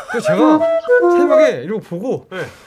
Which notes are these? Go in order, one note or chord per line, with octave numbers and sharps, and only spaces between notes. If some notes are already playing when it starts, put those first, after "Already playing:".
D#5
D#4
E5
B4
F4
D#5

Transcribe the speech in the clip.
그래서 제가 새벽에 이러고 보고 네.